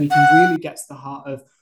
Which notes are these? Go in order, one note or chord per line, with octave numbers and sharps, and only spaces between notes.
F#5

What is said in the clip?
We can really get to the heart of